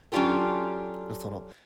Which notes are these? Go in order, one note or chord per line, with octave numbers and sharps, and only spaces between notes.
F#3 C#4 D4 F4 G4 A4